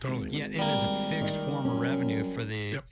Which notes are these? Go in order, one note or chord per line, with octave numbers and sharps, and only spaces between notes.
G#1
G3 A#3
D#3 D5
F#2 C#4